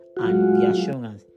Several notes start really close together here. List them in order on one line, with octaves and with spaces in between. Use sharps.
F#4 F4 F#3 G#3